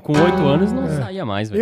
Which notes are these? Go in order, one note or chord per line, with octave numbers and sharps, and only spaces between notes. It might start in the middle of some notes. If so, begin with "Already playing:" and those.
E2 F#3 G3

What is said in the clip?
com oito anos não É. saía mais, velho.